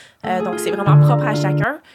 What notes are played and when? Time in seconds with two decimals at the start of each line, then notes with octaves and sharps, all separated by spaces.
0.23 A3
0.40 G#4
0.52 F4
0.69 G#4
0.86 D3
1.09 A#5
1.34 F4